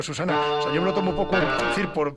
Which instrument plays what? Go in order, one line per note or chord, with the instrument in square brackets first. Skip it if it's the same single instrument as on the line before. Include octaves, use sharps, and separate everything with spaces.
[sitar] D3
A#2
D3
C3
A#2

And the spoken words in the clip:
Susana. O sea, yo me lo tomo un poco, decir, por,